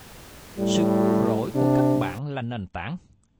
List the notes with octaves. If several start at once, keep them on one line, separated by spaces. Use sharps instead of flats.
A2 G3
C3 D4